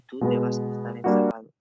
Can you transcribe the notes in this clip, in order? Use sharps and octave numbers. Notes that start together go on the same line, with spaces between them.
B2 G#3 B3
G3 A#3 D4 F#4